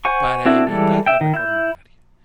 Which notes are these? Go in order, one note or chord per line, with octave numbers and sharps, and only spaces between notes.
C5 F#5 G#5 C#6
C4 D4 E4 F#4 A4
E3 G3 G#3 A4 D5
E5 G5
D#3
E4 G6